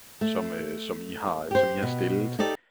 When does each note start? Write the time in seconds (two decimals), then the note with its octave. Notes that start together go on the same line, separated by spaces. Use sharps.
0.21 A3
1.51 G4 C5
1.83 B2
2.39 D#4 G4 A4 D5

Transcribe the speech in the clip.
som, øh, som, I, har, som I har stillet.